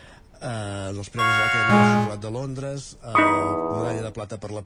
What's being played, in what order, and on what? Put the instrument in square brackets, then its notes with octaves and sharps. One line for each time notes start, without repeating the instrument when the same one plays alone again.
[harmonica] F#4 C#5 F5 [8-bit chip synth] C#6
[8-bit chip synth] A#2 [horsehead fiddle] G#3
[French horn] E2 [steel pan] D#4 B5 C#6 [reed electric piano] D#6